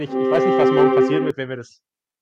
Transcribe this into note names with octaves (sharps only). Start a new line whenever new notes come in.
C4 G4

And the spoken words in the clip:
nicht, ich weiß nicht, was morgen passieren wird, wenn wir das,